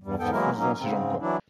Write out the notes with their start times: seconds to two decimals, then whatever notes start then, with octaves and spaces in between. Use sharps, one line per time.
0.03 E2 G2 G3
0.19 E2 G#2 B3 A4 G5
0.31 E3 F#3 G#3 A#3 E4 A#4
0.58 F#3 A#3 C#4 D#4
0.80 G#2 C#3 C4
1.21 E3 F#3 D4 E4